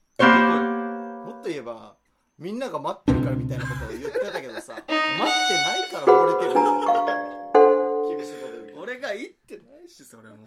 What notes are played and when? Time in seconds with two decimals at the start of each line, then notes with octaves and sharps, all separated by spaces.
0.19 A#3 B3 G4 C5 C#5
3.08 C#2 B2 C4 D4
4.89 D#4
5.25 F#5
6.07 F#4 G#4 B4 C5 F#5 B5
6.55 D4 B4 G#5 A#5
6.86 F5 C#6
7.08 D5
7.54 D4 A4 C5 F#5 C6